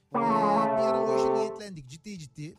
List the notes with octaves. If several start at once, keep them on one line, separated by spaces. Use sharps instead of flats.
C#3 A#3
A3
G#3
A3
C3
C3